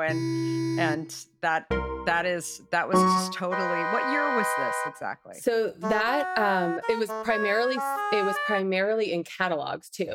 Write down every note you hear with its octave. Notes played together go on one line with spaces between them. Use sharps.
C3 E4
C2 A#4 C6
F#3 C#6
B4 D#5 G5 C6
A3
F#4
A#4
A3
C#5
C#4
G#4
D5